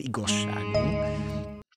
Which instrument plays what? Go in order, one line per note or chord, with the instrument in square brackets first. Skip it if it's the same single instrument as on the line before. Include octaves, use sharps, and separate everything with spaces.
[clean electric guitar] G#2 [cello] G#3
[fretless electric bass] D2 [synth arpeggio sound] D#5